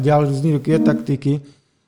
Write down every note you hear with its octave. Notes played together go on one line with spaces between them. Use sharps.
A3 A#3 D#4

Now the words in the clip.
dělal různý takové taktiky.